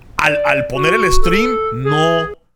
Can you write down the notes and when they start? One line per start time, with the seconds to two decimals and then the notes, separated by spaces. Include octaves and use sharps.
0.25 D5
0.74 F#4
1.22 A4
1.85 G#4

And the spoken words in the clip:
al, al poner el stream, no